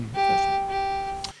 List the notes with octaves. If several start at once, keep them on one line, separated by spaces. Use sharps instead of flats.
G4
G4